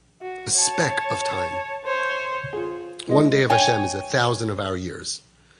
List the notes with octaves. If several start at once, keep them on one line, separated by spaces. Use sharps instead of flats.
F#4
C#5 A5
C5 C#5
F4 G#4
E3 G#3 D#5
C#5 G5 G#5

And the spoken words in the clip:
A speck of time. One day of Hashem is a thousand of our years.